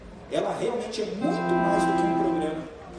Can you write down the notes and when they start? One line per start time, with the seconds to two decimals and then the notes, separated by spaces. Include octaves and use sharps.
1.21 F3 C4 E4